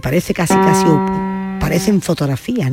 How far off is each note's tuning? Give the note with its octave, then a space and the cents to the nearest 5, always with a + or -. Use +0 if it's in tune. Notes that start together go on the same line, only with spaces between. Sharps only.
G3 -45